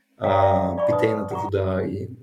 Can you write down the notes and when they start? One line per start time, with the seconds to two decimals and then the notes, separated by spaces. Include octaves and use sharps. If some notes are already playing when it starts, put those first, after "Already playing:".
0.23 C#5 F5 G5 A#5
0.37 D5 E5 F5 G5 A#5
0.78 D5 B5 C#6
0.90 D#4 B4 D#6
1.31 F#5 A#5 C#6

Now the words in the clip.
а, питейната вода и